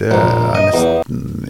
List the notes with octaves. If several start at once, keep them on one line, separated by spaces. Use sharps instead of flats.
A#1
D#5
E2